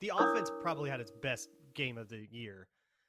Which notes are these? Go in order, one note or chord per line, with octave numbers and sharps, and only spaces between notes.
D4 E4 A#4 C#5 D6 D#6